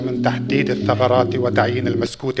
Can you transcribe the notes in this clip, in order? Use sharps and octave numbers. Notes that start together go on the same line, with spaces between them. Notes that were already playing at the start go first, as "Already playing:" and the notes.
Already playing: G#3 C#4 F#4
B2
G#3 C#4 F#4
G#2
F#3 C#4 F4
G#2
F#3 C#4 F4